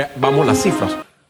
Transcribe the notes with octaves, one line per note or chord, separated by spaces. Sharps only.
G#4
C4
F4
D#4